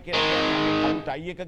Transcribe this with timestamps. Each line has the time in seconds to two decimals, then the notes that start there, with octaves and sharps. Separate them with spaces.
0.13 D#3 G#3